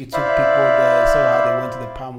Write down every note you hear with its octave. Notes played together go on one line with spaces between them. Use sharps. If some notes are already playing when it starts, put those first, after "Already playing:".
E4 C5 D5 E5 F5 B5